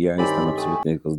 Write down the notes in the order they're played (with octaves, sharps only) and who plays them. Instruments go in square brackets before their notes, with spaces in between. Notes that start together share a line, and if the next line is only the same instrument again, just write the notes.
[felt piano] G2 D#3 [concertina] C4 D5 B5 [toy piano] C#5 G#5
[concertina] A3 [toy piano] A4 [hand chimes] G5 G#5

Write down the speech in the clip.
ja jestem absolutnie